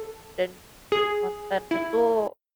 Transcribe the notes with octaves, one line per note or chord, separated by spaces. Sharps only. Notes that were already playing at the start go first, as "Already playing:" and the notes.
Already playing: A4
G#4
E4